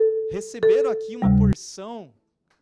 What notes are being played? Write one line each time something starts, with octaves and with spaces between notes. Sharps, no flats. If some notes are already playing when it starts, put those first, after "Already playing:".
Already playing: A4
A4
D2 C3 G3